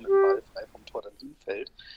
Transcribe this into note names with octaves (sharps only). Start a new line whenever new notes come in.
G4